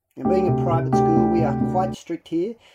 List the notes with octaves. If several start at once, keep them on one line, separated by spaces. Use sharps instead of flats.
D2 G4
C3
C3
D2 G4
D2
C3
D2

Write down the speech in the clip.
Now, being a private school, we are quite strict here.